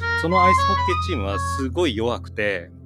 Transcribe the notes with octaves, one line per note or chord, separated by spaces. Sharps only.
A#4
C6
C#5
B5
D#6
C#5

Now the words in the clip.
そのアイスホッケーチームはすごい弱くて、